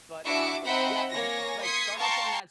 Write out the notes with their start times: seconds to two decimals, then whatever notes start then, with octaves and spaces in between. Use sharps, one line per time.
0.24 D4 E4 F#4 E5 D6 C#7
0.63 C4 D#4 E5 F#5 G5 B5
1.11 A#3 C#5 G#5 A#6
1.61 C6 D#6 G#6 B6 C#7
1.97 F5 G5 A5 A#5 C6 C#6